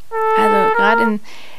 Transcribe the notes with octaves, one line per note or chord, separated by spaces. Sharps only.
A4
A#4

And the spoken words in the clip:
Also gerade in,